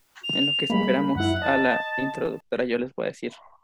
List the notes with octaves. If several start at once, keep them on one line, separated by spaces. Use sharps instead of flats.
F7
G3 G#3 A#3 B5
F#2 E4 F#5
D#5 A5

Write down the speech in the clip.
En lo que esperamos a la introductora, yo les voy a decir,